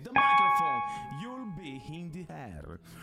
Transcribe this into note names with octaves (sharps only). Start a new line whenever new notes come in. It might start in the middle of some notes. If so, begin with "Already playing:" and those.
G#5 C#6